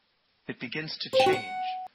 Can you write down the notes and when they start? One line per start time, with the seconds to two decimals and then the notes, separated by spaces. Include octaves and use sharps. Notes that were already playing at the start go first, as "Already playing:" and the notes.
1.13 C5
1.20 G5
1.26 F#4
1.33 F#5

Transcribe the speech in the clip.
It begins to change.